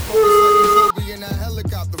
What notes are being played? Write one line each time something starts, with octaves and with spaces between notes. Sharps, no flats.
A4
G#4